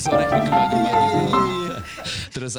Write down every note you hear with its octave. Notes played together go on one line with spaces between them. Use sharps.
G5
D2 D5 F5
D3 A3 E5 G5
C2 F5 A5
B2 A3
G1 F5 A5
G2 D3 F3
C2 C6 E6